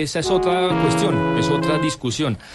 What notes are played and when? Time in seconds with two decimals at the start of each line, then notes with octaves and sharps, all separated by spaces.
0.25 G#3 F#4
0.70 C#3 E3 A#3
1.11 B4
1.62 C5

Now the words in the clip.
esa es otra cuestión, es otra discusión.